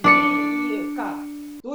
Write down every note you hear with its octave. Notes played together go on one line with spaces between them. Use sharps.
D4 D5 C#7